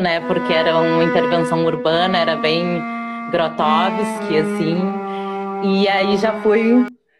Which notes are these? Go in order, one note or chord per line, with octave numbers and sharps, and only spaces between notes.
B3
A#3
A3
G#3
G3
G3
G#3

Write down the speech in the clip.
né? Porque era uma intervenção urbana, era bem Grotowski, assim. E aí já fui